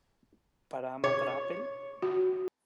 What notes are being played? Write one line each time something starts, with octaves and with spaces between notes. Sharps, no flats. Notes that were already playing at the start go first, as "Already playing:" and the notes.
C#5
F#4